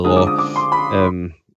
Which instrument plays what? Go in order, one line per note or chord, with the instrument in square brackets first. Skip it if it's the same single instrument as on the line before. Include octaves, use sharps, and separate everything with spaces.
[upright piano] D3 F3 G#3 D4 D#6
D6
D#6
D6
C6
B5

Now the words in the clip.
Och, ehm,